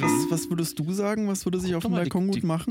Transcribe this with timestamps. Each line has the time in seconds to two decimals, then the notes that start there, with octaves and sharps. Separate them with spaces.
0.03 C4 D4 F4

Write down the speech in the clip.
was, was würdest du sagen? Was würde sich auf dem Balkon die, gut machen?